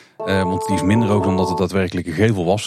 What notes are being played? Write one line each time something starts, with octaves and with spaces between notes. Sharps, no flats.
A3
A3
D4
F#3
A3